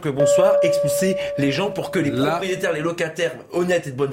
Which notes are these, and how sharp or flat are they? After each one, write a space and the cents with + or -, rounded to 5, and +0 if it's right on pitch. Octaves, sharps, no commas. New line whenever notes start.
D5 -40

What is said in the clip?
que bonsoir, expulser les gens pour que les propriétaires, les locataires honnêtes et de bonne